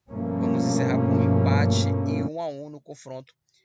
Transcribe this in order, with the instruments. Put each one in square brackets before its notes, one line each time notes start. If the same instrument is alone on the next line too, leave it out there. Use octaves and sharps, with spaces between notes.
[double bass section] G2 B2 F3 A3 A#3 C#4